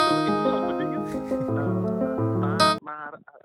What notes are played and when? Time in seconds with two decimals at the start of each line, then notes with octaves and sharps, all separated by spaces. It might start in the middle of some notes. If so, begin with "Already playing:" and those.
Already playing: D#4 F4
0.10 D#3
0.28 G#3
0.45 C4
0.63 F4
0.79 D#3
0.97 G#3
1.14 C4
1.31 C4
1.48 A2
1.66 F#3
1.84 A3
2.01 C4
2.18 A2
2.35 F#3
2.52 A3
2.60 D#4